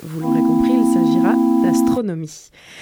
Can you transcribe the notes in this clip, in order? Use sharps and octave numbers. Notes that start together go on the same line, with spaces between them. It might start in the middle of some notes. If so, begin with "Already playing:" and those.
A#3 C4 E4